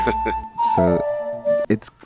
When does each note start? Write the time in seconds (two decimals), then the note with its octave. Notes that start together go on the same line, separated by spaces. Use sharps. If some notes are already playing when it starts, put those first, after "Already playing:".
Already playing: A5
0.58 A#5
0.68 A5
0.78 E5
0.87 D5
1.45 D5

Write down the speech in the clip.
so it's